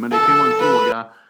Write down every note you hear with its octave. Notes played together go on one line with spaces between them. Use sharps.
A4
B4